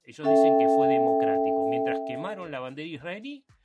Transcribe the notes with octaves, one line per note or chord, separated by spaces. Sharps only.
C#4 A4 E5 G5